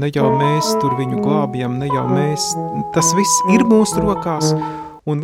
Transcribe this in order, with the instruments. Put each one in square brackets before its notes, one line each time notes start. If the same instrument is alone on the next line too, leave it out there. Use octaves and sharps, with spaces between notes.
[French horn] A3 [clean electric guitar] D#4
[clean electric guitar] E4
D#4
[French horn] A3 [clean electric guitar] E4
[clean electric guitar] F#4
[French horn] G#3
[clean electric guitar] B4
A4
[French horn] F#3 [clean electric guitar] G#4
[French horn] E3
[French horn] E3 [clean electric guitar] B4
[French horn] F#3
[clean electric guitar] G#4
[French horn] E3 [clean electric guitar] A4
[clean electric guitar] A4
[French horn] D#3 [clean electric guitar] A4
[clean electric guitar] A4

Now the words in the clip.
ne jau mēs tur viņu glābjam, ne jau mēs, tas viss ir mūsu rokās, un